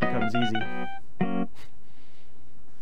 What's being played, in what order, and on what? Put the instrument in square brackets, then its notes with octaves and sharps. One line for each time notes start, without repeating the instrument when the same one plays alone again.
[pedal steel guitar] F#3 B3 D#5
F5
F5
F#5
F#5
F#3 B3 G5
F#3 A#3 C#4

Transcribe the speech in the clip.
becomes easy.